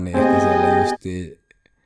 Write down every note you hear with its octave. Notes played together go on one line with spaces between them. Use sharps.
B3 C4 G4 G#4 D#5 G5 G#5